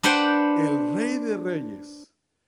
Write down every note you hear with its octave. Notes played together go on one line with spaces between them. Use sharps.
D4 B4 C5 F#5 G5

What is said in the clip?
El rey de reyes,